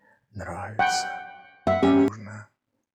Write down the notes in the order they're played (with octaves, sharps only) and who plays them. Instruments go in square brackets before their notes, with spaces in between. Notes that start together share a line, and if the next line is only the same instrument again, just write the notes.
[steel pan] F#5 G5
[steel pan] E5 [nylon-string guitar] F#5
[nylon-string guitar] C#4 [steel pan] G4